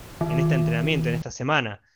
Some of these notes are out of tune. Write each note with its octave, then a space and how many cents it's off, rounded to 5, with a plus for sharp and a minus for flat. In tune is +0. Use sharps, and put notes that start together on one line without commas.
D#3 +40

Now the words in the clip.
en este entrenamiento, en esta semana.